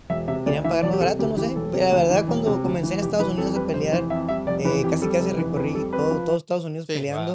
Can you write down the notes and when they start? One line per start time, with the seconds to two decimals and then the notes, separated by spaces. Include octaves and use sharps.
0.10 E1 E5
0.28 C3 E5
0.46 D2 D5
0.64 E3 E5
0.82 E1 D5
0.93 G4
1.01 C3 A4
1.19 D2 G4
1.37 E3 G4
1.55 E1 A4
1.74 C3
1.92 D2
2.10 E3
2.28 E1
2.46 C3
2.65 D2
2.83 E3
3.02 F1 G4
3.19 E3 B4
3.38 F2 A4
3.56 G3 B4
3.74 F1 C5
3.92 E3 C5
4.10 F2 E5
4.29 G3 E5
4.47 F1 D5
4.65 E3 B4
4.83 F2 G4
5.02 G3 A4
5.20 F1 A4
5.38 E3 B4
5.56 F2 B4
5.74 G3 A4
5.93 F2 B4
6.11 F3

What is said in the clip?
querían pagar más barato, no sé. La verdad, cuando comencé en Estados Unidos a pelear, eh, casi casi recorrí todo, todo Estados Unidos Sí, peleando.